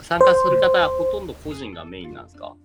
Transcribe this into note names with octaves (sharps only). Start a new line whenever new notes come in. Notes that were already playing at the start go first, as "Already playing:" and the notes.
C5